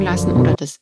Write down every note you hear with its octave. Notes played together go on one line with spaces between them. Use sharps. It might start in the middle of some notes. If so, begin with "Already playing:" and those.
Already playing: F#2 D3 F3
B2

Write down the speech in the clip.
lassen oder dass